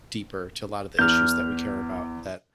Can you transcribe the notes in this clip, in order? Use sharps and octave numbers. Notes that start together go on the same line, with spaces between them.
E2 F6 G6